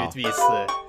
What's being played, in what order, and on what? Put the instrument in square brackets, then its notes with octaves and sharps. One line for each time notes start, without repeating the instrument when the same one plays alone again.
[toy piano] A4 D#5 D6 [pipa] D5 F#5
[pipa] F4 B4 [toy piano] G4
[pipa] G5 C#6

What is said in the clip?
givetvis eh,